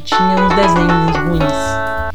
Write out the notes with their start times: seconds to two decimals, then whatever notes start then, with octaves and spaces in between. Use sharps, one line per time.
0.12 F#4 A4
0.37 G#4 B4
0.50 F#4 A4
0.63 E4 G#4
0.76 D4 F#4
0.89 F#4 A4
1.08 G#4
1.15 D4 F#4
1.40 A3 C#4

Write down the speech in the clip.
tinham uns desenhos ruins.